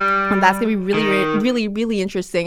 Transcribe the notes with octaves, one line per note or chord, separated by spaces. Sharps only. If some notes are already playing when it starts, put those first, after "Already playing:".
Already playing: G3
D#3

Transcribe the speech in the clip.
and that's gonna be really, really, really interesting.